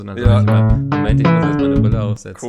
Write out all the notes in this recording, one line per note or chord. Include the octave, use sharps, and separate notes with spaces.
G#2
A2
C#3
D3
C#3
E3
D3
C#3
A2
A2